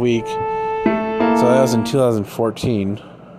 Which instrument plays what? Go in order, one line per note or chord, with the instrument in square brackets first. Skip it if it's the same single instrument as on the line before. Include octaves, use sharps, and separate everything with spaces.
[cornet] A4
[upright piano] A3
A#3 E4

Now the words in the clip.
week. So that was in 2014.